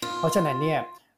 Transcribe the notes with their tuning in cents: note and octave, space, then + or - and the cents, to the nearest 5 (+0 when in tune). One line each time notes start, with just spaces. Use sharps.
F4 +5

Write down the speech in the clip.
เพราะฉะนั้นเนี่ย